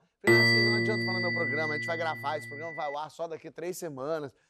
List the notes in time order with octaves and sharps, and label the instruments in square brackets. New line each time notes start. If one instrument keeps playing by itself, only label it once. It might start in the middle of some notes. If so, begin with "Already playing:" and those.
[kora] A#2 [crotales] B6